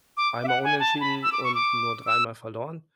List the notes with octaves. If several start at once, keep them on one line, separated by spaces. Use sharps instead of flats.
D6
E5
F#5
G#5
A5
B5
E6
D6
C#6
D6
E6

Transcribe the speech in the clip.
einmal unentschieden und nur dreimal verloren.